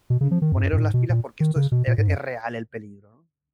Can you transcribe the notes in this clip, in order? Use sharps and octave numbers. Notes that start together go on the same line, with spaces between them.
B2
C#3
F3
D#3
F2
G#2
F#2
F#2
A#2
G#2
B2
A#2
D#3
C#3
B2
A#2
G#2
F#2